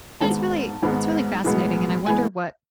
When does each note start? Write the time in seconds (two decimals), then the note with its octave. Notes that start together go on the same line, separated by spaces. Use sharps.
0.21 G#1 G#2 G#3 B3 A5
0.82 G#1 G#2 G#3 B3
1.44 B1 A2 E3 G#3 B3
2.06 A2 E3 G#3 B3 G#5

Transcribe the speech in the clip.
that's really that's really fascinating. And I wonder what